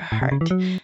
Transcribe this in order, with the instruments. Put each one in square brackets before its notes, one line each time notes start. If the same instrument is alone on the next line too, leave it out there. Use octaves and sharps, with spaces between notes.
[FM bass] A2
C3
C#3
E3
F#3